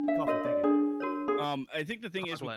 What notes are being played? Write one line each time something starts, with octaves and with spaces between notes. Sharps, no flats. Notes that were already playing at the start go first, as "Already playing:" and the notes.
Already playing: D4
E5
F#4 A#4 C#5 D#5
D5
D4 G#4
F#4 A#4 C#5
G#4